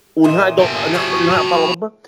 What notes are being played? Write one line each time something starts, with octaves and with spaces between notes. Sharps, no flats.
A#2 D#5 E5
G4 A4
F3 F#3 F#4
A5 B5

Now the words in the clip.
ونهائي دو... نهائي أبطال أوروبا.